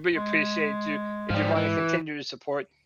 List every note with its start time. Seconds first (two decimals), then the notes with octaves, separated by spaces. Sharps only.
0.15 G#3
1.30 G#2 F3 G3
1.56 E3